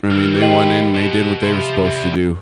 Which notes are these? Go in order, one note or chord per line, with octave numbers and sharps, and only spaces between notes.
D#3 E3 C4 G4 F6
F4 B4 D#5 G5 F#7
B2
C3 F3 B5
E2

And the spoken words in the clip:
I mean, they went in, and they did what they were supposed to do.